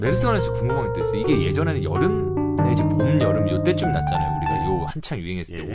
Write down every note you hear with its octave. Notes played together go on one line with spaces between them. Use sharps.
C2 A#2 C5
A#4
A#4
A4
F#4
G1 F#2 D3 G4
F#4
D4
G1 G2 D#3 D4
D#4
C5
D#5
D2 D3 F#5
G5
A5
A5